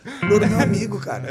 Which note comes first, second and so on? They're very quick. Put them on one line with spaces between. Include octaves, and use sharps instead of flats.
F3 A2 E2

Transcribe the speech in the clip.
Louro é meu amigo, cara.